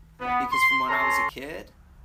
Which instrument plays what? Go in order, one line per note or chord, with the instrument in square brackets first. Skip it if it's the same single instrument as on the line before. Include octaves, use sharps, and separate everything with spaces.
[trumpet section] B3
C6
C#4 A4 A#5 C6